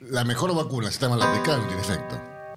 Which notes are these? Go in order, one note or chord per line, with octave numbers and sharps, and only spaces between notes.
B3 G4 C5 C#5 D#5